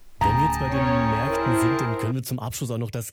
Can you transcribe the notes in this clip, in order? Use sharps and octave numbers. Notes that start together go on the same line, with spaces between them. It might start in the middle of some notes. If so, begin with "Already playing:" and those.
D1 D2 C#3 G#4 G5 A5 A#5
C#4 C#5
E4 A#4 C5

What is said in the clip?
Wenn wir jetzt bei den Märkten sind, dann können wir zum Abschluss auch noch das